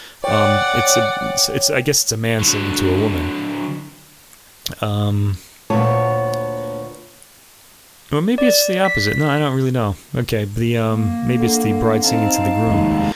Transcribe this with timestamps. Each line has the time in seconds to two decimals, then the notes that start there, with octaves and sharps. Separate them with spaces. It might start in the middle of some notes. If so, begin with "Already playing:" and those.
0.24 C#5 D5 F#5 G5
2.39 D3 F#3
5.70 D2 A#2 B3 C#5 A5
8.38 D5
8.85 B6
10.89 A#3
11.36 D3
12.03 C4 D#4 F5 A5
12.67 F1 D#2 G#3